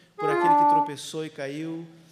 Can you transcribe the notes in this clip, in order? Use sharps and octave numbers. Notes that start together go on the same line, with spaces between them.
G#4
F4
D4